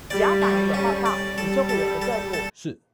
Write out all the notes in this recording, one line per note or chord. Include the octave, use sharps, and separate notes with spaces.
G3 D5
A3
C#4
D5
G3 A4
A4
A4
A4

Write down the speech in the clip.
只要法人有报告，你就会有的个股。是，